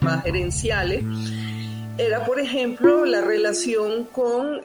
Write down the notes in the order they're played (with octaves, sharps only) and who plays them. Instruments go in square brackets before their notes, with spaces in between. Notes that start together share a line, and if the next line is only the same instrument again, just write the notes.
[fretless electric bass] C#3 E3 C4
E1 C#2
A2
[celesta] F4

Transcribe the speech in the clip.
más gerenciales, era, por ejemplo, la relación con